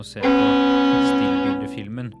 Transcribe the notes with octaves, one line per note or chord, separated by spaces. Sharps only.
B3 C#4